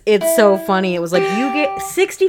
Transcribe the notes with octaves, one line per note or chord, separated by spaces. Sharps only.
E4
G4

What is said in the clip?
it's so funny. It was like you get sixty